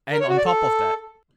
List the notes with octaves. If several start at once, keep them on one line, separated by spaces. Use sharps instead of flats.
A#4
C#5
F#4
D5
A4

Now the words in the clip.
And on top of that,